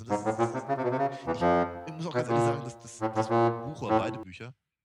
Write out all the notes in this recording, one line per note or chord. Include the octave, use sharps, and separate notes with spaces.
G#2
A2
A#2
C3
C#3
C3
B2
C3
C#3
E2 E3
F2 F3
B2
A#2
A2
A2
A#2
A2